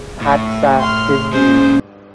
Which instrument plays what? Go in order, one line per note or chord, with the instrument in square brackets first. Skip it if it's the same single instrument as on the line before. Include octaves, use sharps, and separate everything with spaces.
[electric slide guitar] A2
[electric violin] C6 F6
[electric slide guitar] A#2 G#3 [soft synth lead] C#4 [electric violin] C5